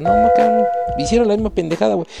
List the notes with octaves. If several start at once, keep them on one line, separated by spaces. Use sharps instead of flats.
B4 F5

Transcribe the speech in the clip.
No, macan, hicieron la misma pendejada, güey.